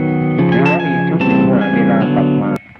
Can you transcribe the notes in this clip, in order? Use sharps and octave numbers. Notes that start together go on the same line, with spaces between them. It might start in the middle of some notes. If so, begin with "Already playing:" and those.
Already playing: D#3 F#3 B3
C#3 F3
G#5
A5
G#5
C#3 E3 G3 C4 A5
G#5
D3 F#3 B3